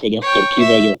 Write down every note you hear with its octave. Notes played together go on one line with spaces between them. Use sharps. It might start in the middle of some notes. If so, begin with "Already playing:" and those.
C#5 G5
E5